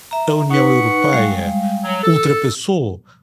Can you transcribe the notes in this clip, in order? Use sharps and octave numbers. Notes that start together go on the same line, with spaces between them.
E5 A#5
D#4 B4 F#5 C#6
G3 G#3 F5
F#3
A4 E6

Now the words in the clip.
a União Europeia ultrapassou